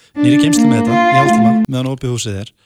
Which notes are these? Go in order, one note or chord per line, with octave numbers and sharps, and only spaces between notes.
D4
A#3
F4
A3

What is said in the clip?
nýri geimslu með þetta í hálftíma meðan opið húsið er.